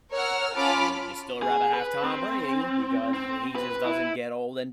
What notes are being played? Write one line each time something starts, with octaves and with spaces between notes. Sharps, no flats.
A#4 C#5 F#5 E6 F6
C#4 F4 A5 B5 D6 F6
G#4
B4
C4
C4
B4
E4